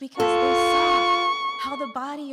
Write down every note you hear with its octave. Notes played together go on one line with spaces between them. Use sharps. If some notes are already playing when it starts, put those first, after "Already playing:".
F4 A4 C#6